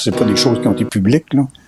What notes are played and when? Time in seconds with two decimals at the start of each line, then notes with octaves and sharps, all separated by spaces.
0.12 B2 D#3 D6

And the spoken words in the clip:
c'est pas des choses qui ont été publiques, là.